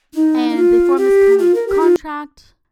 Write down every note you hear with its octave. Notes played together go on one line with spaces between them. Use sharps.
D#4
D#4
F4
G4
F4
A#4
G4
F4